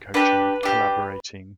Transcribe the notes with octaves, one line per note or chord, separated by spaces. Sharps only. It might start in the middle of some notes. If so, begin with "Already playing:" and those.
D4 G4 B4
D4 G4